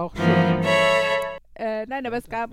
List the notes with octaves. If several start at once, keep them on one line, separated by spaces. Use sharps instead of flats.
G2 E3 F3 A#3 B3
A4 C#5 E5 B5